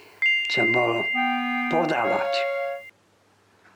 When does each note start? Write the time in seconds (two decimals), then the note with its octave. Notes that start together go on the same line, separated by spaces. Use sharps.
0.22 C7 F7
1.15 B3 G5
2.04 C#5 F5